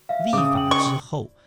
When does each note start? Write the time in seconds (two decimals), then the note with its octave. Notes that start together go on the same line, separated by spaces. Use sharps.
0.09 E5 F5
0.33 C#3 D6 D#6
0.54 G5 F#7
0.71 C#6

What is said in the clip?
立法之后，